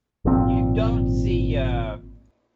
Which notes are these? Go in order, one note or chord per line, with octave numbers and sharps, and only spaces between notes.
G#1 A#2 F3 C4